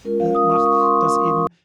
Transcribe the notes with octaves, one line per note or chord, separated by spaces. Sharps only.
G#3 C#4 F4 A#4
F5
D#6
C#6
C#6
C6